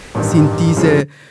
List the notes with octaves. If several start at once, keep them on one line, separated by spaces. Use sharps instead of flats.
A1 G2 D#3 G3
C#3 F3 G#3